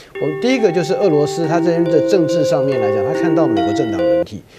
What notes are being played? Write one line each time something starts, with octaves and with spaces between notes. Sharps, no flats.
G4
G5
G4
E4
C5
C5
G4
E4
F5
C5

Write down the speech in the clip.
我们第一个就是俄罗斯他这边的政治上面来讲，他看到美国政党轮替。